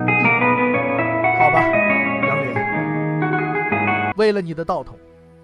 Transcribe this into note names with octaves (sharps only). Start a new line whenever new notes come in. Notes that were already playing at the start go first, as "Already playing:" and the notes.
Already playing: B2 F#3 D#4
G#4
A#3 A#4
B3 B4
B3 B4
A#2 A#3 C#4 C#5
E4 E5
F#4 F#5
F#4 F#5
E4 E5
A#2 G#3 D#5
C#4 C#5
C#4 C#5
C#4 C#5
G#4
D#3 A#3 D#4
F#4
F#4
G#4
G#4
G#2 F#3 A#3 E4 G#4
F#4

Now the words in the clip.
一人。好吧，杨莲，为了你的道统，